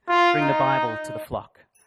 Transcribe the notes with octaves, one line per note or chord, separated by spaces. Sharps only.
F4
D#4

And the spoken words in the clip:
Bring the Bible to the flock.